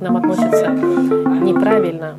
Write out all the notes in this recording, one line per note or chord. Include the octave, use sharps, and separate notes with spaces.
A#3
D#4
A#3 E5
A4 D#5
C4
F4
C4
A4
C4
F4
C4
A4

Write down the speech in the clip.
нам относятся неправильно,